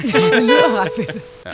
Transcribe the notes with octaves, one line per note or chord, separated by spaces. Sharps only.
A4
B4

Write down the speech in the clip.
det lyder ret fedt.